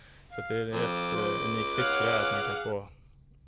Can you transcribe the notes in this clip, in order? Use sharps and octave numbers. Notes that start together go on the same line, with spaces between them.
F5
F2 F3 D6
C#2
G#4 C#5 F5 F#5